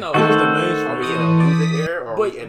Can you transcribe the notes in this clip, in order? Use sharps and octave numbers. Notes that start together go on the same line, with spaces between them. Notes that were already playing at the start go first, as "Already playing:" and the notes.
D#3 A3 F#4 A4 C5
E3 D#5 D#6
D5 D#6 B6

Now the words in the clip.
though, it's just the mainstream Are we in the music era or are we in